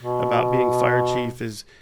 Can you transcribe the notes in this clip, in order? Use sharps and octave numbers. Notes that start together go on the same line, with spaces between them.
B2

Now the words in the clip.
about being fire chief is